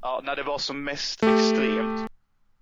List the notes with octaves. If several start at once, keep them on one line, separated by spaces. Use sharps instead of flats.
A3 G4